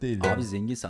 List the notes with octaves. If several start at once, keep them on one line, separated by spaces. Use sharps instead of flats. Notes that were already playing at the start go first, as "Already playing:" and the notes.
B3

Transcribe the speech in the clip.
değil yani. Abi zenginsen